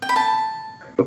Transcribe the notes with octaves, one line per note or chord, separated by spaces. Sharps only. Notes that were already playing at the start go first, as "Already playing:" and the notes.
G5
B5
A5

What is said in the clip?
Eu